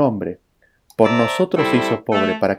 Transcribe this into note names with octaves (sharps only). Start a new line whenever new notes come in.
C5 D5 E5 A5 A#5
G3 A3 C4 E4 A4
A3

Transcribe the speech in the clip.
hombre, por nosotros se hizo pobre para